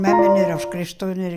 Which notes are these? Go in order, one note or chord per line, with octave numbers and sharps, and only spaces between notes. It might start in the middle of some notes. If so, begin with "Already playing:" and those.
F4
A#5
D5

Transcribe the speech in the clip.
með mér niður á skrifstofunir